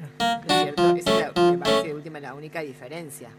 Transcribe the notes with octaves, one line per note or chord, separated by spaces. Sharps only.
A#3
D4 F#4
F3
A3 C#4
F3
A3 C#4